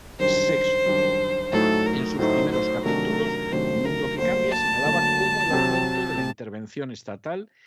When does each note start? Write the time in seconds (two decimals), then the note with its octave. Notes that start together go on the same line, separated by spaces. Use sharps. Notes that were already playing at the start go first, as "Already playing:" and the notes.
0.19 F#2 D#3 G3 D4 C5
0.86 F#2 D#3 G3 D4
1.52 A2 F#3 A3 D#4 A4
1.86 A#4
2.19 A2 F#3 A3 D#4 C5
2.52 C5
2.85 C3 D#3 F#3 A3 D4 A#4
3.52 C3 D#3 F#3 A3 D4 C5
3.85 A#4
4.18 D2 D3 F#3 A#3 C5
4.51 A5
4.85 D2 D3 F#3 A#3
5.51 C3 F#3 C4
6.18 C3